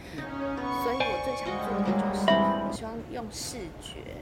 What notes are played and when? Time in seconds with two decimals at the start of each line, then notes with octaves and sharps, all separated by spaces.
0.18 C#4 D#4
0.57 B3 C#6
1.00 C5 D5 G#5
1.45 G3 G#3 F#4 D#5 F5
1.85 F#3 A#3
2.28 E3 C4 D4 E5 B5